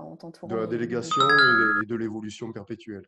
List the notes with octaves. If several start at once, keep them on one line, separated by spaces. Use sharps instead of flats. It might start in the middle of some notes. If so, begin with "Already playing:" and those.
D#6
E6
G#6
F6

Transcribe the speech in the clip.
en De t'entourant la des bonnes délégation et, de l'évolution perpétuelle.